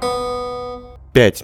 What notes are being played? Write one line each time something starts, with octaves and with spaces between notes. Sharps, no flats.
B3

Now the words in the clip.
Пять